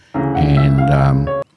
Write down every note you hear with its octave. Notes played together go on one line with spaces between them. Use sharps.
D2 C#3 E3 A#5
F#5
E5
F5
C#5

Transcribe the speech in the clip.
And um,